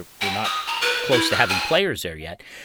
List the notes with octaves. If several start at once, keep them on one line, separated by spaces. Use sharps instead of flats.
G5
D#6
A#5
B4
E4
F6
G#5